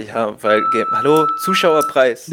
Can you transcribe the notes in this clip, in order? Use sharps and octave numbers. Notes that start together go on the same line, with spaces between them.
E6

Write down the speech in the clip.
Ja, weil, hallo, Zuschauerpreis.